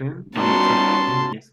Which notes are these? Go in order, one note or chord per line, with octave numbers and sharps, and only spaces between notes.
D#3 G3 B3 C#4 F#4 A5 C6